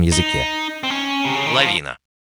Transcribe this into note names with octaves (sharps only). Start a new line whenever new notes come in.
D#4
C4
C#4
C3
C#3
D#3
F3